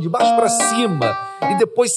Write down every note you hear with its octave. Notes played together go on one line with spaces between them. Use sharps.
A#3
G4
G4
C#4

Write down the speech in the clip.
de baixo para cima, e depois